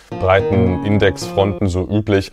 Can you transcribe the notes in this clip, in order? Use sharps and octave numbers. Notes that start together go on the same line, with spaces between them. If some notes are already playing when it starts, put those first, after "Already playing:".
F3
D#3
A#2
C#3
F3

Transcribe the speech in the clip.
breiten Indexfronten so üblich.